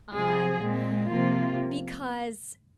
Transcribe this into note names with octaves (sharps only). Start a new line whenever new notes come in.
C3 F3 C4 G#4
A#2 G#3 C4
C3 F3 A#3 F4